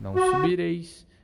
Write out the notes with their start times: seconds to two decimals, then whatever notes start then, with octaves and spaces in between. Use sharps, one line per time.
0.15 F#4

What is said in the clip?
Não subireis,